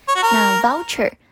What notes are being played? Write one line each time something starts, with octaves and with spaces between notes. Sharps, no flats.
C#5
F#4
A#4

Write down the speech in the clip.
那 voucher